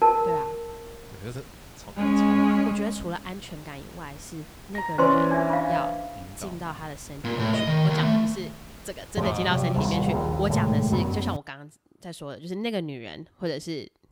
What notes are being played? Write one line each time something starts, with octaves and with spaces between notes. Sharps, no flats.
A#4 A5
G#3 C#4
A#5 A#6
E3 C#4 C5 D5 C6
D4 E5
F5 B5
A#2
A2
D#5
D#3
D#2
A3
F2 A#2 F3
C3 F#3
D#1 C2 B2
A#1 D#2
G#1 A2 C3 G#3
F#2 D3 F#3 B3